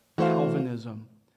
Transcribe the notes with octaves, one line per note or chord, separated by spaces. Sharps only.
E3 A3 F#4 C5 F5